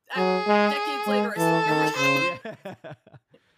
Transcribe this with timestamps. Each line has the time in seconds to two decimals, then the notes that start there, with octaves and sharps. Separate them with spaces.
0.16 F#3 G#4
0.47 G#3
1.06 G#3
1.37 E3 A4
1.67 D#3
1.96 C#3 C5